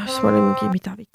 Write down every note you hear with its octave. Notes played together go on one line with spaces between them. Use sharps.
C4